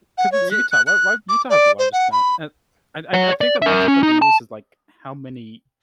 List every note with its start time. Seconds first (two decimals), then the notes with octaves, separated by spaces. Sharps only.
0.18 F#5
0.32 C#5
0.51 F#6
0.71 F#6
0.87 F#6
1.29 D6
1.50 D5
1.79 C5
1.93 F#5
2.12 B5
3.14 C#5 F#5
3.41 D5
3.62 A#4 E5
3.88 C#4
4.03 D#4
4.22 A5